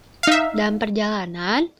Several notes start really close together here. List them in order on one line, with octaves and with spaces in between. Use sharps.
F5 D#4 E5